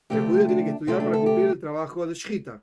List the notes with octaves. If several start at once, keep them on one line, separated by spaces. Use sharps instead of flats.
D2 C3 F3 A3 G4
D4
D2 C3 A3 C4
D4
A4
G4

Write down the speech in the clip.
El judío tiene que estudiar para cumplir el trabajo de shita.